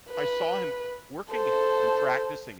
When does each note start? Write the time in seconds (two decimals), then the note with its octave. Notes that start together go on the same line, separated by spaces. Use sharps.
0.11 B4
1.31 A4 C5